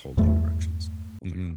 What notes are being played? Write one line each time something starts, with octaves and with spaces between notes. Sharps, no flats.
E2 G2 A3